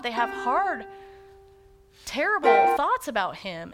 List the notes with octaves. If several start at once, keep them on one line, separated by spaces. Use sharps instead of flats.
G4
F4 A#4 E5 G5